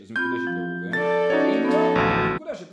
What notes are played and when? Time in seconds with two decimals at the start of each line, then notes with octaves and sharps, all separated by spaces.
0.16 C4 F4 B5 G6
0.47 F3
0.93 A4 D5 A6
1.30 C#4 D#4 F#4 C#5
1.65 F3 B3 A4
1.96 A1 D2 F#4 F5